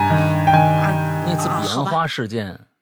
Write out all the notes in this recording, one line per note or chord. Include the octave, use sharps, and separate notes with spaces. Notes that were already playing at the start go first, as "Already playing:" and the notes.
Already playing: G2 G#5 A#5
D#3
G5
D#3 G#5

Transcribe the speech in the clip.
啊，那次彼岸花事件，